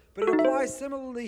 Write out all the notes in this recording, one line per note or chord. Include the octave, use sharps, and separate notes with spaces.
A4
F#4
D#4
E5
C5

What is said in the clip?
but it applies similarly